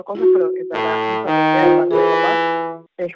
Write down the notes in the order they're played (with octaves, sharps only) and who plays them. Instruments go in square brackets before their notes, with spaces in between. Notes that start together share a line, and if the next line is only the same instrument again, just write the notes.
[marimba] E4 F#4
[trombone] A2
D#3
[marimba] F4 C5
[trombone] E3 [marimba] G#4 A#4 C5